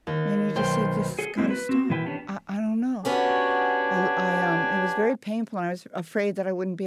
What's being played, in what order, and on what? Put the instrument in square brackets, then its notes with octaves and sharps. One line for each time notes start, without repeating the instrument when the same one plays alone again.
[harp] D#2
B1 C5 G5
[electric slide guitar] G#4 A4
F#3 A3 A#3 C4 E4
B4
C4 F#4
A#2 E3 E4 B4 G5
B3 C#4 D4 G4
[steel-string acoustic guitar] B3 C#4 F#4 [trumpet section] D4 G4 G#5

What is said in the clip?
And you just say this has got to stop. I, I don't know. I, I um, it was very painful, and I was afraid that I wouldn't be